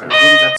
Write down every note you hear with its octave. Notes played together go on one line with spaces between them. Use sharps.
D#5